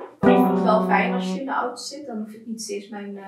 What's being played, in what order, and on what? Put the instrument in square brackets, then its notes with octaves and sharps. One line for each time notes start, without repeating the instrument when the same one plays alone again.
[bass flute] F#3 [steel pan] G3 B3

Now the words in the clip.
wel, wel fijn als je in de auto zit, dan hoef ik niet steeds mijn